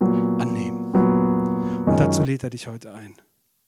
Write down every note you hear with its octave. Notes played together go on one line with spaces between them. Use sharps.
A#2 F#3 B3
A#2 F#3 B3
F#2 D#3 G#3 C#4 F4